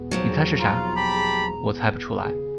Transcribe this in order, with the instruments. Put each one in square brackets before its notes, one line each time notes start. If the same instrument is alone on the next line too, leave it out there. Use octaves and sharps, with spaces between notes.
[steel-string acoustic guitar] D#2 F3 F#3
[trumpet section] F4 [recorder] A#5
[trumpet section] G4 A5 B5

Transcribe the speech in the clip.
你猜是啥？我猜不出来，